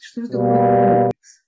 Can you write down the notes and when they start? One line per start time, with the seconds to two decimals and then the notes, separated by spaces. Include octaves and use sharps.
0.31 B2 G3 A#3